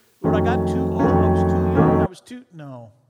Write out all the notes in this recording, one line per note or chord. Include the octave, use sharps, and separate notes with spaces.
F2 D#3 F#3 A3 C#4
F2 D#3 F#3 A3 C#4
F2 D#3 F#3 A3 C#4